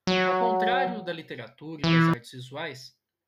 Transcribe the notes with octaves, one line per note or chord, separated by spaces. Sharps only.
F#3
E3